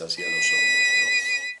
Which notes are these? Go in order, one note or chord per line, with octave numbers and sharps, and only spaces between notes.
B6 D#7